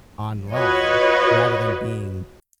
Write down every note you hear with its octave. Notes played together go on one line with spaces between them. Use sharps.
F4 F#4 B4 C#5 D#5